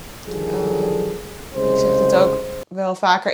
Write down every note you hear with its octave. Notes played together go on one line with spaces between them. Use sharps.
D3 D#3 F3 G3 G#4 A4
C2 C#3 G#3 C5